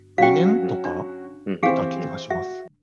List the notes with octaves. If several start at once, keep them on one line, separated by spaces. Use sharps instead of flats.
F#3 C#4 F#4 F5 G5
D4
E3 C4 G4 G#4 F5
F#4 E5